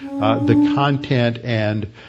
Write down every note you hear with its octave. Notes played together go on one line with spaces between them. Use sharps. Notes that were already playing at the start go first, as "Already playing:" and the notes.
C#4
D4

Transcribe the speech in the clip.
uh, the content and